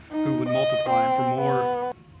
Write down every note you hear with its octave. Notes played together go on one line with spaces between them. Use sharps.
D#4
D#5
C4
B3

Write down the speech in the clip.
who would multiply and for more